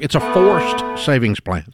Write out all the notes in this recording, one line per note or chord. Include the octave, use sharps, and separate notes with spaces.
A3 B3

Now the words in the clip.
It's a forced savings plan.